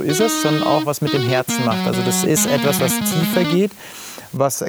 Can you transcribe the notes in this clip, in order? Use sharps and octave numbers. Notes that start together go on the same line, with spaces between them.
F#4
D#4
D#4
F#4
F#4
A#3
F#3
F#3
G#3
B3
A#3
G#3
F#3
F3
A#3
G#3
F#3
G#3
A#3
D4